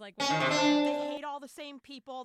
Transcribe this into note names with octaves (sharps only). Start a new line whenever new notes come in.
C#4
D#3
C3
D4